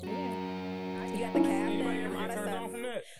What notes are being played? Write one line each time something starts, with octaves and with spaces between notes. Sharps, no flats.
F#2 F#4 A#4
C#4 E4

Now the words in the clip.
Yeah, No, you that got the with calf Anybody them, ever all get that turned stuff. on from that?